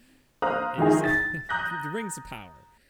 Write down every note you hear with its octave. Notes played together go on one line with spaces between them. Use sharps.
C5 F5 A#5 D#6 F6 F#6
D#3 F3 G#3 D#4 E4 G#4
A6
A#5 D#6 F#6 G6 A#6